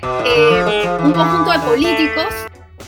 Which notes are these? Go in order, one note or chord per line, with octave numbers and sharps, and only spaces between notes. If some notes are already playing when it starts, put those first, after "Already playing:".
B2
A2
D3
F3
G#3
F3
E3
F3
E3
D3
A3